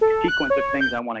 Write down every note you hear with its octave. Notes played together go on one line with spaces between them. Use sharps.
A4
F#6
C#5
G6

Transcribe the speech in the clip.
sequence of things I want